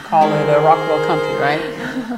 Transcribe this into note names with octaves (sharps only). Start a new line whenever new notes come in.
D#3 E4 G#4 A#4 C5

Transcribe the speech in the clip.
call it a Rockwell country, right?